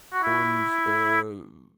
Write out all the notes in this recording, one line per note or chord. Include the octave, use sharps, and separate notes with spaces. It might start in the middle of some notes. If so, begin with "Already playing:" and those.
F#4
E4